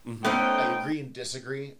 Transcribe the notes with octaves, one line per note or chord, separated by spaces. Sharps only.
A3 B3 C#4 D#4 C5 G5